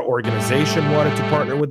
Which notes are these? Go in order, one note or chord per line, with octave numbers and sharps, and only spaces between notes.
A2 G3 A3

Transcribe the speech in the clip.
organization wanted to partner with